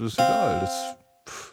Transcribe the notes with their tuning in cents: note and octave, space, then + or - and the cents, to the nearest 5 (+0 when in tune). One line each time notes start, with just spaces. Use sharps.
C4 +0 F5 +0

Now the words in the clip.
das ist egal. Das,